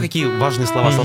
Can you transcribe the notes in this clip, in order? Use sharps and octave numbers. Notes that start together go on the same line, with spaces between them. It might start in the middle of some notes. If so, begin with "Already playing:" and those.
F#4
E4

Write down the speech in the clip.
какие важные слова mm-hmm.